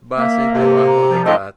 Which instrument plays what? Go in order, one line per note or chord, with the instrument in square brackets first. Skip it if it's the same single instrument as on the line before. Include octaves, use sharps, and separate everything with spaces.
[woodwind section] A#3 [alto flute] E5
[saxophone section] C3 [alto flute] A4
[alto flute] A#5
[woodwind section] C2 F3
[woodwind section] F2 C4 [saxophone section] D#3 F3 A3 [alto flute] D#5